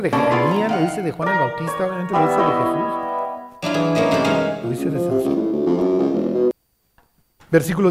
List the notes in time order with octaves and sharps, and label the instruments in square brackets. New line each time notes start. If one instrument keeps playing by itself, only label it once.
[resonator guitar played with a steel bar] B2 D3 A#3 C#4 D4
B3 E4 F4 G#4
A#5
D#3 F5 F#5
[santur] A#4 D5
C#5
G3 B3 E5 E6
E4 C#5 D#5 E5
[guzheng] F#3 D4 E4 F4
E3 G#4
F#3 A#3 C#4 E4 D#5
F#2 C3 E3 A3 C5 B5
G#3 C#4 D#4 F#4 F5
[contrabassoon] A#2
C#2
F3
C3
C#2
A2
D2
F2
F#2
C#2
E1
B2